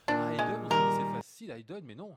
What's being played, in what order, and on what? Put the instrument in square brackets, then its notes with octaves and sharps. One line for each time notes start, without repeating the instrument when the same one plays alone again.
[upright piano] A#2 [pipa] D4
[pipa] G#3
[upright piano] D#3 G3 [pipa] A#4